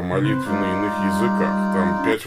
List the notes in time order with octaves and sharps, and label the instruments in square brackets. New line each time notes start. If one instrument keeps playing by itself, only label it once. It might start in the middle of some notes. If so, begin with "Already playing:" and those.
[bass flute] C#3
[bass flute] C4 [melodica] B4 C5
[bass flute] G#3 [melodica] D#4 F4 D5
[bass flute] G3
C#4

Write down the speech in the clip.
молитве на иных языках. Там пять